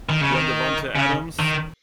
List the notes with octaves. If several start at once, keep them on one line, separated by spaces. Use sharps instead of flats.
D#3
C#3
D#3
C#3
D#3